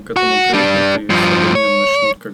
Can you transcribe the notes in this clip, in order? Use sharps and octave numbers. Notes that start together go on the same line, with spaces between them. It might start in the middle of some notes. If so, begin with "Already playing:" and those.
F#4
G3 D4
G2 F3
C#5